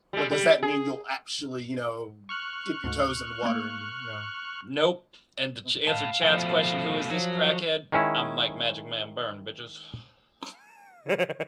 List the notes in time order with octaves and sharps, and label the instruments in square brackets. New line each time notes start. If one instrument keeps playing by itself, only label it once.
[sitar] G3 G#3
G3
G#4
[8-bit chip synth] C#6 F6 F#6
[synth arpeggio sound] D2 G#2
A3 A#3
[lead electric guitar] A2 [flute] F5
[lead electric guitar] B2 A3 [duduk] F3
[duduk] F3 [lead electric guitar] F#3
[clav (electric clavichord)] D#3 G#3 C#4 E4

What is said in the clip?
but does that mean you'll actually, you know, dip your toes in the water and, you know? Nope. And to okay. answer Chat's question, who is this crackhead? I'm Mike Magic Man Burn, bitches.